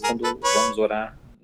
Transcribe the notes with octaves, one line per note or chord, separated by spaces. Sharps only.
G#4 A#4
A4 B4
B4 C#5